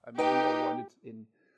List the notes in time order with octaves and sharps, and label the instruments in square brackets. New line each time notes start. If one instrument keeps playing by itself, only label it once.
[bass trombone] D#4 [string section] G4 [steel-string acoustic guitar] B4 G5